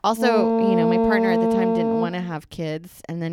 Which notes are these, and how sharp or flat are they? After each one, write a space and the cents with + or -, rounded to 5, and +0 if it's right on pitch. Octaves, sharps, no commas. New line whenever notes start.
A#3 -45